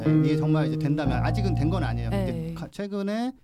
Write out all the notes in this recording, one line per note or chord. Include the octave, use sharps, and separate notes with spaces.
D#3
A#1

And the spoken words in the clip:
네. 이게 정말 이제 된다면 아직은 된건 아니에요. 근데 네. 가- 최근에